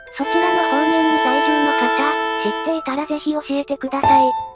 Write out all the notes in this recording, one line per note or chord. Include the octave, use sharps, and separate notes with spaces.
E4 A4
A5